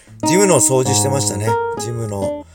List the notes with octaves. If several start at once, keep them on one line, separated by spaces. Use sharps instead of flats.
D#4
G#2
A#4
G#4
D4